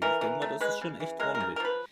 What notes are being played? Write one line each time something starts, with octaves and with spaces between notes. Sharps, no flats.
E3 A#4
E3
A3
G#3 B4
C#3
E3
G#3 A#4
A#4
C#3
A#4
F3 B4